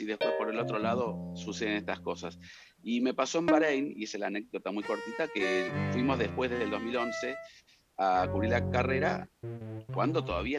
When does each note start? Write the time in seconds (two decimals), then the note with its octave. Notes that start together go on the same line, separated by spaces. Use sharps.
0.21 G4 A#4 C#5 D#5
0.56 C3 F4
0.82 F#2 A2
1.06 F2
3.48 D#4
4.82 A#4
5.39 F#4 D5
5.72 G2 D3
6.06 F2
6.51 C4
6.95 E5
8.15 F#1 C#3 F#3
9.43 A#2
9.61 A2
9.89 C3
10.30 C#2